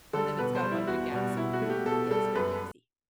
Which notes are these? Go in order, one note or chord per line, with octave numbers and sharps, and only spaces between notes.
D3 G3 A4
B2 B4
C5
G3
E4
E2 F#4
B2 G3
B2 E4
F#4
A3
G4
B2 A4
G3 A4
F#2 B4